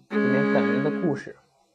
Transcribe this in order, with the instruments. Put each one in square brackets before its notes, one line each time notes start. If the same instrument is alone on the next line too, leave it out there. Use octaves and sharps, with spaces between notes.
[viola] G#3 C#4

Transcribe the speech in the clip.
里面感人的故事。